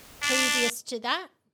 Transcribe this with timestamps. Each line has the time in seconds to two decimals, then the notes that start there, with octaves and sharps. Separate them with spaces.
0.22 D4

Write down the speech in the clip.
previous to that.